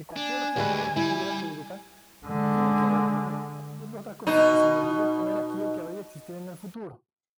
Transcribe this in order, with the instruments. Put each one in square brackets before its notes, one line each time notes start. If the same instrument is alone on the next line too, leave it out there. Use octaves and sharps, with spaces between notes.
[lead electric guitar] D4 [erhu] G#5
[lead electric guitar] D2 [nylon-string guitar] G3 G#3 B4
[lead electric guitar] G3 [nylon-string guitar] E4
[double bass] D3 G#3
[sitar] B2 D#4